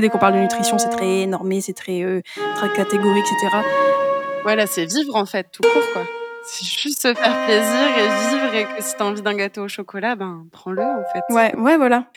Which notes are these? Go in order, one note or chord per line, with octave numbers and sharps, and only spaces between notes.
A#3
G#4
A#5
C#5
C#5
A#4
C4 D#5
C5 F5 G5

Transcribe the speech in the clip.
Dès qu'on parle de nutrition c'est très normé c'est très euh, très catégorique etc voilà c'est vivre en fait tout court quoi c'est juste se faire plaisir et vivre et que si tu as envie d'un gâteau au chocolat, ben prends-le en fait. Ouais, ouais, voilà.